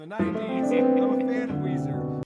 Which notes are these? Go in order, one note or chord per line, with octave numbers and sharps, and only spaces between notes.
F3
A3
C4
D4
B3
C4
B3
A3
D3
C3
C3
B2